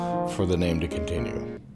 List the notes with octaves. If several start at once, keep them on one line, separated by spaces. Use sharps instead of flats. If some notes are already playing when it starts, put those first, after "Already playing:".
Already playing: F3 A#3
D#3
D#3
C#4
G#3
A#2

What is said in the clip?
for the name to continue.